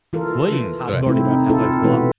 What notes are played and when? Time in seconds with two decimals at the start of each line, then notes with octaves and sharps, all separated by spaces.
0.13 E3 F4 A4 A#4
0.93 C3
1.06 A3 C4 E4
1.25 D#4
1.50 C4 E4 F4 A4
1.83 B2 E3 A3 E4 F#4 B4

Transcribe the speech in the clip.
所以他歌里边才会说